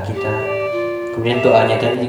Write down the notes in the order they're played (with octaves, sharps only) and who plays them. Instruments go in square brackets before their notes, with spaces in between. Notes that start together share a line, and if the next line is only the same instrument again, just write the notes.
[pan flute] G4
[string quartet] D5
[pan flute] F4
[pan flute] G4 [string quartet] E5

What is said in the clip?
kita. Kemudian doanya tadi